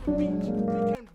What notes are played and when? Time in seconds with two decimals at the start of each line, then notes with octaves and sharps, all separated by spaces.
0.07 F#3 D4
0.28 G#3
0.47 G#3 A#3
0.68 A#3